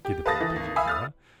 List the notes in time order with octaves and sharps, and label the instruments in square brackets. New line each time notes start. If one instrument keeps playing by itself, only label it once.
[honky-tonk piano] G4
B4 F5 A5 D#6 A6 A#6
E3
G#1
E5 F5 G#5 B5 D#6 E6
D#6 F6 A6